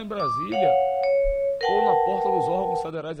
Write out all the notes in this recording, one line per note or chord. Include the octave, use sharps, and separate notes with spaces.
D6
C#5 F5 F#5
C#5
A#4 B4 F#5 G5 A5